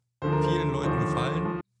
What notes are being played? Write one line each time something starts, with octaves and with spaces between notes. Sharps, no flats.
D2 D3 F3 C5
A#4
C5
D#2 D3 F3 C5
C5
F3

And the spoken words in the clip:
vielen Leuten gefallen,